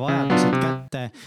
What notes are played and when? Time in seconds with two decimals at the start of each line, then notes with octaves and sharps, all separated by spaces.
0.08 C#3
0.30 F#3 B3 D4 F4
0.53 C3